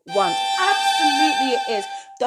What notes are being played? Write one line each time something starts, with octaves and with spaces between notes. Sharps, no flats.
G5 A5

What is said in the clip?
want. Absolutely, it is. The